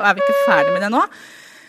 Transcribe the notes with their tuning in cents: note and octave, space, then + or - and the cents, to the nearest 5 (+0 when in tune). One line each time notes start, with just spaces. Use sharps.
C#5 +20